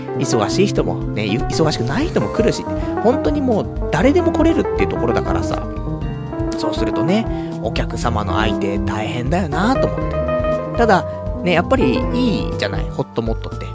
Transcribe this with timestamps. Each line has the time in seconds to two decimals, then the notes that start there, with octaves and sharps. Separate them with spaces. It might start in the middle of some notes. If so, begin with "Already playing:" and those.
Already playing: C4
0.08 G4
0.16 B2
0.23 E4
0.33 F#4
0.39 C4 E4
0.61 C4
0.84 A3
1.07 C4
1.29 C4 F#4
1.41 F#4
1.52 A3 G4
1.64 F#4
1.75 A3
1.99 A3
2.21 A3 C5
2.37 D#5
2.44 A3
2.67 F#2 D#4
2.82 E4
2.90 F#2
2.97 F#4
3.12 F#2 D#4
3.35 F#2
3.58 A3
3.82 A3
4.04 C4
4.19 E4
4.27 F#2
4.34 E4
4.49 C2 G4
4.65 A4
4.73 E3
4.80 G4
4.96 C2 E4
5.11 G4
5.18 C2
5.26 E4
5.40 A3 D#4
5.64 A3
5.87 D#3
6.10 A3
6.33 A3 E4
6.48 E4
6.55 A3
6.63 D#4
6.78 A3 E4
6.93 E4
7.01 B2
7.08 F#4
7.24 E3 E4
7.46 E3
7.70 E3
7.92 E2
8.15 G2
8.30 E4
8.38 G3
8.46 E4
8.61 G3
8.84 G2
9.06 D#3
9.30 D#2
9.52 D#3 F#4
9.64 C5
9.75 D#3 D#5
9.87 C5
9.98 D#3 C5
10.13 D#5
10.21 B3
10.28 D#5
10.44 D#3 D#5
10.59 C5
10.67 D#3
10.74 D#5
10.90 F#2
11.13 F#2
11.35 B3
11.57 F#2
11.81 B3 A4
11.96 C5
12.04 E3
12.11 B4
12.26 E3
12.50 G2
12.72 D#3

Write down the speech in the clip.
忙しい人も、ね、忙しくない人も来るし、本当にもう誰でも来れるっていうところだからさ、そうするとね、お客様の相手大変だよなと思って。ただ、ね、やっぱりいいじゃない、ホットモットって。